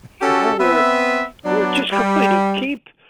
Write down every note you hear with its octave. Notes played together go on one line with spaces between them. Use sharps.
C#4 F#4 G4 A4
B3 C4 B4 E5
F#3 B3 D4
G3